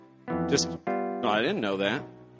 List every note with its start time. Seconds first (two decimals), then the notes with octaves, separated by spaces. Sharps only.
0.28 F2 E3 B3
0.87 G3 B3 F4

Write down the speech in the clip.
Just, no, I didn't know that.